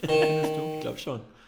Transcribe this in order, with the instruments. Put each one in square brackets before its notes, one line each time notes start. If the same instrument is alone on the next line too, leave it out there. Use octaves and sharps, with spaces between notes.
[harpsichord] D#3